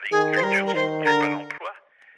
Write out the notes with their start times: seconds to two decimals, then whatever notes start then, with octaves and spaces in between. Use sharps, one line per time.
0.11 D#3 G#4
0.36 C5
0.43 G3 A#4
0.66 A#4
0.74 D#3 C5
1.05 D3 A#4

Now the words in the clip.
les cultures, ce n'est pas l'emploi,